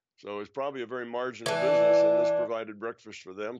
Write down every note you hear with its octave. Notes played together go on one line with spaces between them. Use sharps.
E3 D4